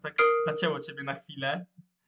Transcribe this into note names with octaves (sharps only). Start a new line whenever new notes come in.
A#4 D#6 F6 C7 D7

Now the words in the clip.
tak zacięło ciebie na chwilę.